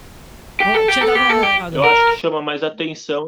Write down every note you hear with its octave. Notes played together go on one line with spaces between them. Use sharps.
G4
A4
G4
A4
G4
A4
G4
A#4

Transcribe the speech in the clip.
Vou, tinha dado uma mutada. Eu acho que chama mais atenção.